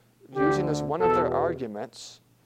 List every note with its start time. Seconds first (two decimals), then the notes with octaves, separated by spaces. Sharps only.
0.35 D2 D3 G4
1.00 E2 B2 A4